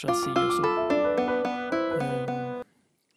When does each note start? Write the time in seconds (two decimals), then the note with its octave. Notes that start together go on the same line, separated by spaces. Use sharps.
0.08 F4 D6
0.23 D6
0.36 F4 E6
0.50 D6
0.63 A4 B5
0.77 E5
0.90 D4 D5
1.04 B4
1.18 B3
1.28 B4
1.45 B3
1.72 E4 C5
1.91 B4
2.00 B3
2.09 B4
2.28 B3